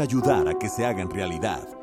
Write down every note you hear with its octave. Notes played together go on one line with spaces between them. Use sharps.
F#4